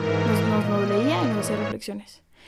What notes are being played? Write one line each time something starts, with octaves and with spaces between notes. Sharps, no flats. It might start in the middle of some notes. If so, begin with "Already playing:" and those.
Already playing: G#2 E3 A#4
A#2 D#5
G#2 E3 C#5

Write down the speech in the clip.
Nos, nos leía y nos hacía reflexiones.